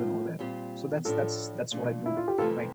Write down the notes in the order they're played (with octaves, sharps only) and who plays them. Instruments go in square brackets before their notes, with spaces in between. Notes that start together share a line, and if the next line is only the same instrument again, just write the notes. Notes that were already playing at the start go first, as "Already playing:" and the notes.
Already playing: [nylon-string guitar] A2 F3 A#3 F4
A#2 G3 C4 G4
[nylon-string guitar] A2 F3 A3 D4 [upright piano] F4 A4
[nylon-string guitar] A#2 A3 D4
[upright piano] E4
F4
G4
[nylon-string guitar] F2 C3 E3 A3 [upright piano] F4 A4